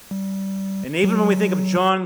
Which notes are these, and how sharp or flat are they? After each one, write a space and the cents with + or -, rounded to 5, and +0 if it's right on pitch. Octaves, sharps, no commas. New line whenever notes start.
G3 -20
F#3 +20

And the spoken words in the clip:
and even when we think of John